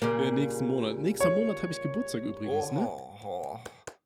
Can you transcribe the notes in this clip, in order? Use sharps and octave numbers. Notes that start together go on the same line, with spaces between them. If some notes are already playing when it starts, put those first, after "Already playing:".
A#2 C#3 G3 A#3
C#5